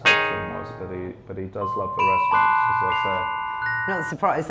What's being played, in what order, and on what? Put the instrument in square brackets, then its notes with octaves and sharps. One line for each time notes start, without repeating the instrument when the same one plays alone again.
[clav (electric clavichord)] D#3 D#4 G#4 C#5
[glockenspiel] C6
B5 D7 E7
A5 C6 D6 F#6 C7
D6 C7 F7
F#6 A#6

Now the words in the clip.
Hudson was, but he but he does love the restaurants, as I say. Not surprised.